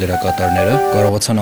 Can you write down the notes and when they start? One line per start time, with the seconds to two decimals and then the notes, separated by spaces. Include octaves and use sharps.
0.13 F#5
0.28 G5
0.43 F#5
0.58 D5
0.73 G4